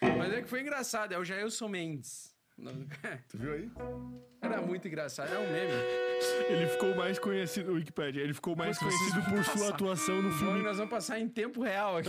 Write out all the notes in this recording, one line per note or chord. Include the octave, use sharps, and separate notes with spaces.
B1 E2 D#3
A1
C2 B3
F#3 G3 A#3 C4 D#4 E4
F#4 B4
F5
B5
C6
F#5
F5
A4
D#4 D6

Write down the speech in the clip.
Mas é que foi engraçado. É o Jailson Mendes. O nome do cara. Tu viu aí? Era muito engraçado. Era um meme. Ele ficou mais conhecido. Wikipedia, ele ficou mais vocês conhecido por passar. sua atuação no Bom, filme. nós vamos passar em tempo real aqui.